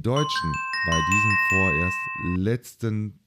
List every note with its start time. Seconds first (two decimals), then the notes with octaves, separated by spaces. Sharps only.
0.16 C6
0.36 G6
0.54 E7
0.73 A#6
0.92 C6
1.12 E7
1.30 A#6
1.50 E7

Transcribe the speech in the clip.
Deutschen bei diesem vorerst letzten